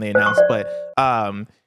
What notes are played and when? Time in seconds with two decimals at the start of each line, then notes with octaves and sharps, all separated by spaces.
0.15 C5
0.26 C#6
0.38 D5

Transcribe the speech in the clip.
they announced. But um,